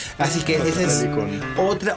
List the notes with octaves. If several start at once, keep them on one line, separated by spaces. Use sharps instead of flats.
E3
F#3
E3
D3
C3
A2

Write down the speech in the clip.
Así que esa es otra,